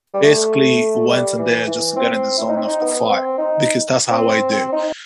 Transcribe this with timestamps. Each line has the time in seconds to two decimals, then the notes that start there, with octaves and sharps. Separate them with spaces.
0.14 G3
0.23 A3
1.10 G3
1.39 E3
1.67 E3
1.96 C4
2.38 E4
2.48 D#4
2.57 C4
2.67 D#4
2.82 B3
3.09 C4
3.38 D#4
4.10 C4
4.52 C4
4.72 D#4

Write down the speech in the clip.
basically, went in there just to get in the zone of the fight because that's how I do.